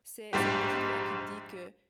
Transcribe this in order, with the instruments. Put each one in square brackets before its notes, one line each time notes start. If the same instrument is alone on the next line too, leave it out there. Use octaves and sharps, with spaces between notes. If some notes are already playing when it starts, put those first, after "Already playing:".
[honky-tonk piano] A#1 G#2 G3 G4